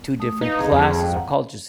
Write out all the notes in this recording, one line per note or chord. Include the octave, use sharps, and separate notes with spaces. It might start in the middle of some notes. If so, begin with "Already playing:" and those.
A3 D#6
D#4 B4 F5
C4 G#4
F2
F#5 A#5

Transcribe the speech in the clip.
two different classes or cultures